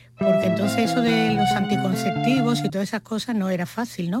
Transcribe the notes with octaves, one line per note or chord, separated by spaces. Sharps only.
G3 E5
A2
C4 F5
E3
E3 F#5
C2
F#5
G#3
F#5
C3
A3 F5
D3
D3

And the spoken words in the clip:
porque entonces eso de los anticonceptivos y todas esas cosas no era fácil, ¿no?